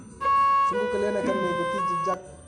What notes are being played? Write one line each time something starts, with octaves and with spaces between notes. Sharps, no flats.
C#5
B4
C5
C#5